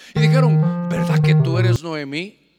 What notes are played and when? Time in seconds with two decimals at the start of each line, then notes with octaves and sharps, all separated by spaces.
0.16 D#3
0.63 F3
0.96 F3
1.09 D#3
1.24 D#3
1.40 C3
1.55 A#2